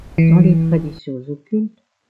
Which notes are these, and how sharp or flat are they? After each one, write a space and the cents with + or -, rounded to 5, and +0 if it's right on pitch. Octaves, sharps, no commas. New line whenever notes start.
E3 -15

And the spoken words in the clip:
dans les traditions occultes